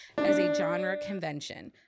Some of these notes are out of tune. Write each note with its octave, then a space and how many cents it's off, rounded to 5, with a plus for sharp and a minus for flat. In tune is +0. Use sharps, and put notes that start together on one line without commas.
D4 +10